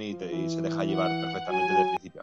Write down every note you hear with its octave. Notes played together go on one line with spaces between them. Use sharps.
F3
E3
F#5
F#3 G#5
F#3